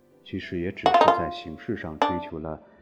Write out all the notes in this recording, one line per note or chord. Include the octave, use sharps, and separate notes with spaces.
F#4
F4
D#4
F4
D4